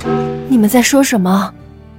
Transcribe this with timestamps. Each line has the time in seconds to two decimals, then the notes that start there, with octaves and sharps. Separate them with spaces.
0.04 D3 A#3 E4 G4 B4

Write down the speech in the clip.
：“你们在说什么？”